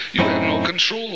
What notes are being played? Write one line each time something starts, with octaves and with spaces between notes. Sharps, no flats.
F#2 A2 C4 C#4 D#4 E4